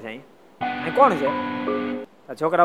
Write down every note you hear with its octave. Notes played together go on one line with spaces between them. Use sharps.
B3 D4 F#5 G5
C5 B5
G#4 C5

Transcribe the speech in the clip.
છે અહીં અહીં કોણ છે? છોકરા